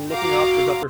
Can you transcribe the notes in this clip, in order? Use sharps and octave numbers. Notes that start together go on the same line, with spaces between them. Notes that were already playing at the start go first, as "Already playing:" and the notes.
F#4 F5 A#5 D6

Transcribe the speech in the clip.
looking up. They've got their